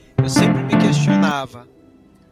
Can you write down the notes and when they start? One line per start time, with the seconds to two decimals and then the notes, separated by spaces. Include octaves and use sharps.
0.18 C3
0.36 F3 A3 D4
0.54 C3
0.72 F3 A3 D4
0.89 D3
1.07 G3 D4